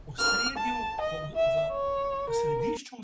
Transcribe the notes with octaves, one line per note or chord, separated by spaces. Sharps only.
F6
A5
D#5
E5
C#5
A#4